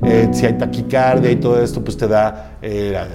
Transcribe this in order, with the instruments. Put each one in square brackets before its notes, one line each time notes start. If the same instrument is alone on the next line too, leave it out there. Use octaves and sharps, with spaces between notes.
[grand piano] A#2 F#3 B3 D#4
C#3 E3 G#3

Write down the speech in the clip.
Eh, si hay taquicardia y todo esto, pues te da eh,